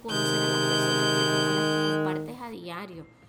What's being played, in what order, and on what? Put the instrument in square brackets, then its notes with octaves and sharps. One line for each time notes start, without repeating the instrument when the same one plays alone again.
[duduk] C3 [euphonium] D#3 [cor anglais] G#3 [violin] G6